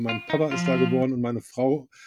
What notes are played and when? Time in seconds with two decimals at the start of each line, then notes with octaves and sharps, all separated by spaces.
0.09 F4
0.30 D#4
0.51 F3 F4
0.66 F4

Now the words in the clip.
mein Papa ist da geboren und meine Frau